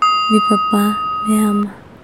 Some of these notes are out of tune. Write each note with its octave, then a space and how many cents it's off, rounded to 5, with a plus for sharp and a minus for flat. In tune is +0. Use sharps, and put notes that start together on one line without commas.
D#6 +20